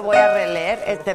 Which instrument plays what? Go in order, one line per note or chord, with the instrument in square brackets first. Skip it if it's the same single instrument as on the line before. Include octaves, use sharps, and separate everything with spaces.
[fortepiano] D#5 F#5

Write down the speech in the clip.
voy a releer este